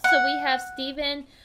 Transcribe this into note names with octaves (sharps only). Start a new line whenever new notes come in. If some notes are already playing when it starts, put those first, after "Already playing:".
F#5